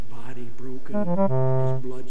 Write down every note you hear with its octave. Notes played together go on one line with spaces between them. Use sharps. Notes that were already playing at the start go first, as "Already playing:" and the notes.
G#3
F3
G3
C3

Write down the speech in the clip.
body broken, his blood